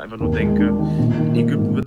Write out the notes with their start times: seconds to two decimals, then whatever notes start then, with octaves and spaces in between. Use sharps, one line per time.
0.20 D#2
0.40 G#3
0.59 D4
0.79 D#3
0.98 A#1
1.17 D#3
1.36 A#3
1.56 G#2